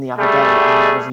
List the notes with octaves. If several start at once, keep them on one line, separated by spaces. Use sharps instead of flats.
G3 A3 G#4